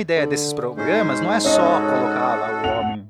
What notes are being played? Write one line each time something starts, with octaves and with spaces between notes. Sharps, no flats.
D3
G#2 C#4 C5
C#4 F#4 A4 D#5
F#5 F7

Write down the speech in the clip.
ideia desses programas não é só colocar lá o homem